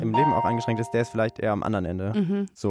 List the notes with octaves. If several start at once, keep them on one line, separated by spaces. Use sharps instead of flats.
G4 D#5 F5 A#5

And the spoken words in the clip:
im Leben auch eingeschränkt ist, der ist vielleicht eher am anderen Ende. Mhm, So.